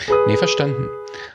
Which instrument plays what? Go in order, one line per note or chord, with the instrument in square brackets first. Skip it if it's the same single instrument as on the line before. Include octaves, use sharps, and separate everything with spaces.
[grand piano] G#4 B4 D#6